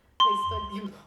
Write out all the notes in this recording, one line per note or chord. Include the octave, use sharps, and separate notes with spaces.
C6